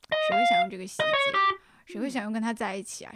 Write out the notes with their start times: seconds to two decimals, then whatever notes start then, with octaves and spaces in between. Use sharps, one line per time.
0.12 D#5
0.32 F5
1.00 D#5
1.13 C#5
1.34 G4